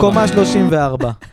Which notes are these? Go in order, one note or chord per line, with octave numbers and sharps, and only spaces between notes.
B2 F#3 B3 D4
C#4
D4
F#4